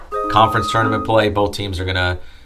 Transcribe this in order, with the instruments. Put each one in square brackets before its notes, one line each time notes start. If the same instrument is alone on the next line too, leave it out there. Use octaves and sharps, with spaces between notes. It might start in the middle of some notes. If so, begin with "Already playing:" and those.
[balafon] G#4 C5 D#5 [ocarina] D#6
[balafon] D#4
C4 D#4 A4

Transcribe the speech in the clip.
conference tournament play, both teams are gonna,